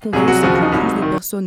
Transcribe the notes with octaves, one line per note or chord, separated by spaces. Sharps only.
C2 C3 F#3 G#4
F#4
D#2 C#3 F3 F#4
D#4
C2 C3 F#3
D#3